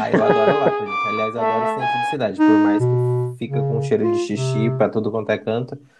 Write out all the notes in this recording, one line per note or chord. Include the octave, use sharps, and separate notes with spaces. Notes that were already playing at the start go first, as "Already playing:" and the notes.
G#4
D6
A3 E5
G#5
D#4
B2
C#3
F4
C3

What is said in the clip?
Ah, eu adoro Lapa, gente. Aliás, eu adoro o centro de cidade. Por mais que fica com cheiro de xixi pra tudo quanto é canto,